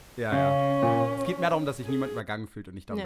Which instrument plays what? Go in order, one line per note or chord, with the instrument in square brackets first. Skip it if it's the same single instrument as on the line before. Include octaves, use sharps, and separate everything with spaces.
[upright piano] C#3 [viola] C#4
[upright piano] A#2
[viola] G#4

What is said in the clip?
Ja, ja. Es geht mehr darum, dass sich niemand übergangen fühlt und nicht darum, Ja.